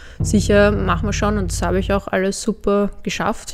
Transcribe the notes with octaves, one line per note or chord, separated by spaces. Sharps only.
G#1 F2 A2 D#3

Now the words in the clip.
sicher, machen wir schon. Und das habe ich auch alles super geschafft.